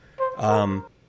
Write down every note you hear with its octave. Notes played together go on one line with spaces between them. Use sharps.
C5
A#4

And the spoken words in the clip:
Um,